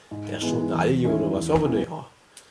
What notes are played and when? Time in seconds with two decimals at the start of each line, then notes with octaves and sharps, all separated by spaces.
0.11 G#2
0.42 E3 G#3 B3
0.71 E2
1.03 D#3 G#3 C#4 E4
1.33 E2
1.64 C#3 E3 B3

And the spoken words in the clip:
der Journalie oder was. Aber naja,